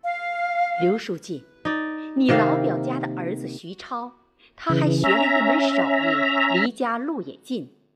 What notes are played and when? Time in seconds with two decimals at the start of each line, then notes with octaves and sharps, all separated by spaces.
0.04 F5
1.65 D#4 D5
2.29 C3 D#3 A#3 F5
4.69 C#3 E3
5.04 C#4 E5 A#5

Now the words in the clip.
：“刘书记。”你老表家的儿子徐超，他还学了一门手艺，离家路也近。